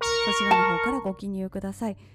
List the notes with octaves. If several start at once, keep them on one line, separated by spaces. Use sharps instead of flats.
A#4 C#6
A5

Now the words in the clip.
そちらの方からご記入ください。